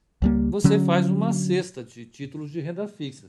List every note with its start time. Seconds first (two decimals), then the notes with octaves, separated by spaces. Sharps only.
0.22 C#2 G3 A#3
0.64 D3 F#3 C#4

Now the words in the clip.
você faz uma cesta de títulos de renda fixa.